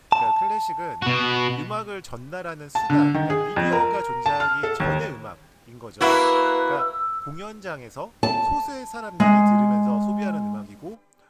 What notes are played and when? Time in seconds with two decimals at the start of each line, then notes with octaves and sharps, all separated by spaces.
0.12 A5
1.02 B2 F#4
2.75 A5
2.90 D3
3.14 D#3
3.30 G#4
3.56 F2
3.72 A#4
4.26 A5
4.40 F6
4.63 A4
4.80 D#2
6.01 A#3 E4 F#4 B4
6.79 E6
8.23 A5
9.20 G#3